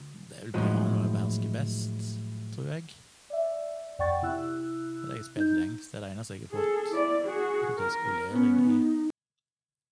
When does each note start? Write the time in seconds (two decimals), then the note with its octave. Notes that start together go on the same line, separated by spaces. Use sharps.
0.54 A2 D#3 F3 F#3 G#3
3.30 D5 E5
3.99 F2 D5 F#5 G5 C#6 A6
4.22 C3 E4 E6 F#6
5.37 D#4 G6
6.51 G#4 A4
6.91 E4 D5
7.26 F#4 G#4
7.79 A#4
8.29 B3 C#4
8.66 D#4